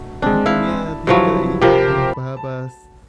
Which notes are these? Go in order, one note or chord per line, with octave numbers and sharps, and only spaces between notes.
G#3 C4 D4
E4 F5
G2 F3 F#3 E4
C3 F3 G4 A#4 C5